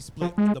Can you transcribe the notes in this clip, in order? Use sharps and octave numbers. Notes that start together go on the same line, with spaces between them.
F3
G#3